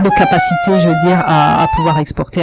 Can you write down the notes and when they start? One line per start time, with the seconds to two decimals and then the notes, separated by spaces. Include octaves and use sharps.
0.09 G#5
0.23 G5
0.36 F#5
0.50 F5
0.70 D#5
0.89 F5
1.09 F#5
1.29 G#5
1.55 A5
1.77 B5
1.81 A#5